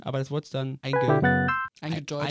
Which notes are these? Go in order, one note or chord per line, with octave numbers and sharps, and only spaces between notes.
B4 G#5
D3 D4 E4 G4
F#2 C#3 B3 F#5 F#6 A6
C6 E6 G6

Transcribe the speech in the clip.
Aber das wurde dann einge, Eingedeutscht.